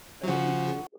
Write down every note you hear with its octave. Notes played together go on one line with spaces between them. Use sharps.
F#3
C#3 F3 F#4